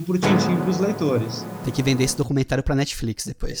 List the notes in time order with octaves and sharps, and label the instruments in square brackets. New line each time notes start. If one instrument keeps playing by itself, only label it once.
[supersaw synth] A2 D3 F3 F#3 G#3 B3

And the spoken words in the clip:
por tintim para os leitores. Tem que vender esse documentário para Netflix depois.